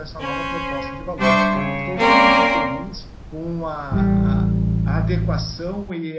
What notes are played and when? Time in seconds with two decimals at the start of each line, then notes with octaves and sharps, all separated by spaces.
0.19 C#4 C5
1.17 G3 D4 C5 E5 C#6
1.50 C#3
1.96 A#3 C4 C#4 A#4 D5 C6
3.92 A1 G3